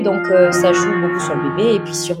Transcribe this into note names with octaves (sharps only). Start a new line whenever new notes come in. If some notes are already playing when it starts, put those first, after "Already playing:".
Already playing: F3
F5
D#5
C5
D#3 F5
F3 D#5
C#5
F#4
F4
C4
C#4
F3
D#3
F3